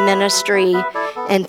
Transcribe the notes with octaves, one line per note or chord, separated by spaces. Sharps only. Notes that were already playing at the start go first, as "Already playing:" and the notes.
Already playing: B4 E5
B3 E4
F#3
B3 E4
B3 B4 E5
E4 A4 D5
B3 A4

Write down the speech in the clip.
ministry and